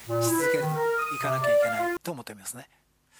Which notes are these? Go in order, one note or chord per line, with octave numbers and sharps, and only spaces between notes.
A#2
E4
B4
D#3
A#4
D#6
C3
D5
F5
F4